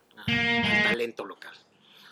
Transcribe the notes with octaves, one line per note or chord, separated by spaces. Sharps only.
A#3
G#3